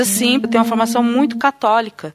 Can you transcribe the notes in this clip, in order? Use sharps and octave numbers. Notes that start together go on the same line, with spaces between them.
G3
A3
A#3
A#3